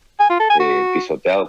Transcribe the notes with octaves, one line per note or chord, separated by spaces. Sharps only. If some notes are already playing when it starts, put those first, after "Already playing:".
G#5
F4
A4
G#5
F#4